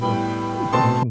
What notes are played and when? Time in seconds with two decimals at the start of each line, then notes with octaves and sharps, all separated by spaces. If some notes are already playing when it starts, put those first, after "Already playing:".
Already playing: A2 G3 B3 G5 B5
0.73 B2 A3 C4 A5 C6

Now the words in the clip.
sowas ist da nicht in